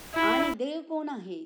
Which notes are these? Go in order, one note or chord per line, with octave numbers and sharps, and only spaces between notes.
E4